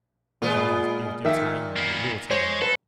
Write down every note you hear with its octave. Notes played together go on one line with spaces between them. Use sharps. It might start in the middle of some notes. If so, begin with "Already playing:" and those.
A#2 G#3 B3 F4
A#2 D#3 E5
A#3 B3
G#3 C5 C#5
A4 B4